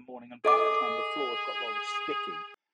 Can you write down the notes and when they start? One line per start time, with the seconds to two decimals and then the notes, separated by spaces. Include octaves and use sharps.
0.45 G#4 A4 D#5 D6